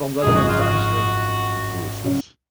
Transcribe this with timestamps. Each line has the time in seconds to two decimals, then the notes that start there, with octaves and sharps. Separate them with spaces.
0.22 G#1 F#2 C#3 F3 G#3 G#4
0.35 F#4
0.49 F4
0.61 F#4
2.04 C#3 F#3 C#4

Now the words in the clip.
warum sollte man sich da anstrengen? So ist es.